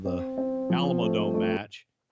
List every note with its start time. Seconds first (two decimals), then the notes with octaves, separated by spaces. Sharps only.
0.06 C4
0.38 C4
0.70 F3
1.02 A3
1.34 A3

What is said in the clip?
the Alamodome match,